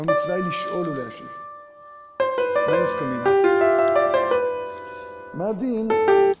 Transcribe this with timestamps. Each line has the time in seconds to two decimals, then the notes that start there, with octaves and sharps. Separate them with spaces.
0.08 D5
2.20 C5
2.38 B4
2.56 D5
2.68 B4
2.73 C5
3.26 G4
3.44 F4
3.61 E5
3.79 E5
3.96 D5
4.14 C5
4.31 B4
5.90 A4
6.08 G4